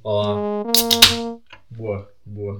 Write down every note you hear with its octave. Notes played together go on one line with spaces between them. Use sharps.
G#3
A#3
A#3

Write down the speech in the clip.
Ó lá, Boa, boa.